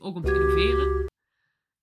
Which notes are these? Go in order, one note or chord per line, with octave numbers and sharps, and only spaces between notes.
C#2 F#4 G4 G#6